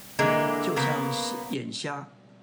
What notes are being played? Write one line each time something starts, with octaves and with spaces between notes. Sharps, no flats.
D3 E3 G#3 A#3
C#3 A#3 B3